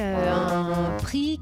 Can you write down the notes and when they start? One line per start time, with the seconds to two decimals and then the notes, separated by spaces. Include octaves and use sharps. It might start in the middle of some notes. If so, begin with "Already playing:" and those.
0.10 D#2
0.29 F3
0.48 F3
0.66 F3
0.84 G#2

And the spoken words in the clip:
euh, un prix